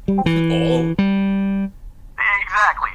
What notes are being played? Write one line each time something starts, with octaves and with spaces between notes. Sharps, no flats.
G3
E3
G3